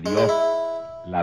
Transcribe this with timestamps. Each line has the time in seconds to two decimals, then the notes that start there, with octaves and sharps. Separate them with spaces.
0.06 G#3
0.17 G#3
0.29 E4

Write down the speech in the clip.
Dios. La